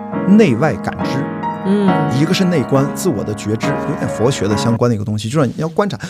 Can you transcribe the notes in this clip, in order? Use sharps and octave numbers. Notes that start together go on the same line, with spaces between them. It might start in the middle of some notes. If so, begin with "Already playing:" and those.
Already playing: G#2 A#3 G#5
G#2 E3 A#3 C#4
G#2 E3 A#3 C#4 G#5
A#5
G#2 E3 A#3 C#4 F#5
D#2 C#3 G#3 C#4
D#2 C#3 G#3 C#4 D#5
C#5
C#3 G#3 C#4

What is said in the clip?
内外感知。嗯一个是内观，自我的觉知，有点佛学的相关的一个东西，就是你要观察。